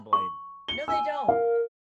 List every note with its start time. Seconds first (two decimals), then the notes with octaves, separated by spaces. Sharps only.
0.13 C#6
0.68 C#7 G7
0.88 G#5 E6
1.28 A#4 F5